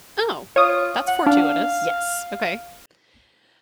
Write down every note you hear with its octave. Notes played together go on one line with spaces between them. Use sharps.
F4 C#5 D#6
F#5
D4 F5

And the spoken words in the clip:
Oh, that's fortuitous. Yes. Okay.